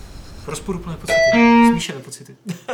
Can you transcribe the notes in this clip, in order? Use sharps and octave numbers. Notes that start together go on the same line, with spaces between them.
E5
A#3